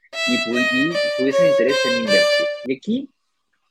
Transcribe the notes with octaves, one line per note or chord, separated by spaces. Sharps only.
E5
D#5
D5
C#5
C5
D5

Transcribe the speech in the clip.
y, y tuviesen interés en invertir? Y aquí,